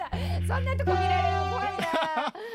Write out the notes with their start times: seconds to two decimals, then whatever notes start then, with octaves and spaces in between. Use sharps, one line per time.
0.13 F2
0.87 F#4 G4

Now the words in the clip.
そんなとこ見られるの怖いな。